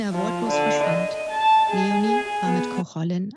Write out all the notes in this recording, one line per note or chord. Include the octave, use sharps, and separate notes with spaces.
F3
D3
D#5
A5
G#4
G#4
B3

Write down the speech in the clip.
er wortlos verschwand. Leonie war mit Kochollen